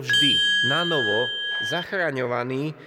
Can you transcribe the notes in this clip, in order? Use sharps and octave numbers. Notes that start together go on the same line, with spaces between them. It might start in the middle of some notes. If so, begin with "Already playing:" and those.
G#6 G7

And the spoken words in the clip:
vždy na novo zachraňovaný